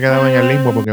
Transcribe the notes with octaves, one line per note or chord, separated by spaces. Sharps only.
C4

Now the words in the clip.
quedado en el limbo porque